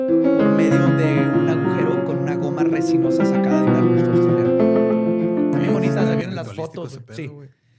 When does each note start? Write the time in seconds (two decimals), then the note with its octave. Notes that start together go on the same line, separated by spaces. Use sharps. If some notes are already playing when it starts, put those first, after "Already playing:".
Already playing: C4
0.08 E3
0.24 C#4
0.39 G#3
0.55 E3
0.71 C#3
0.87 C#3
1.02 D#4
1.17 C#3
1.33 A#2
1.48 A#2
1.64 F#3
1.79 A#2
1.95 C#4
2.11 F3
2.27 F3
2.41 F3
2.57 E3
2.73 F4
2.88 E3
3.04 C4
3.20 G3
3.35 G3
3.51 D#4
3.67 B2
3.82 F3
3.97 F3
4.13 F3
4.28 F3
4.45 C4
4.60 A3
4.76 A3
4.90 A3
5.06 F3
5.22 F3
5.37 D4
5.53 C#3
5.68 A3
5.85 C#3
6.00 A3